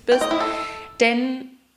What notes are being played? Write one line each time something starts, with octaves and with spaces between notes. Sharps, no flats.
G5
D#5
E4
A4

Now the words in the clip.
bist. Denn